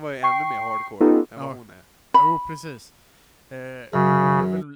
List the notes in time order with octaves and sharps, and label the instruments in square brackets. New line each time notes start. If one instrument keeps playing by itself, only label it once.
[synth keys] G5 C#6 C7
B3 C#4 D#4 F4 G4 A4
[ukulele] B5
[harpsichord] F#2 [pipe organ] C#3